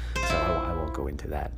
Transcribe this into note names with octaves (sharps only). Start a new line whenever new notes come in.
C5
F4
E4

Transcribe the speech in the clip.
So I w- I won't go into that.